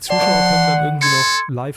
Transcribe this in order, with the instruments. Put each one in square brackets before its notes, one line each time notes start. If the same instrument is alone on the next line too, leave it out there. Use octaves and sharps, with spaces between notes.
[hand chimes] D5 [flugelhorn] F#5 [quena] A5 [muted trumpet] C6
[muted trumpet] A4 [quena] C6 [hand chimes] G#6 C#7